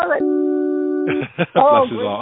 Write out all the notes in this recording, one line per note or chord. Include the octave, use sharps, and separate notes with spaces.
D4 F#4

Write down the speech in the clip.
love it. Bless Oh, his heart.